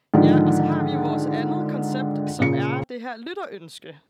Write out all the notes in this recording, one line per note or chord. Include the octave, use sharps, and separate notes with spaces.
G#2 D3 D#3 F3 D4
A#2 C#3 C#7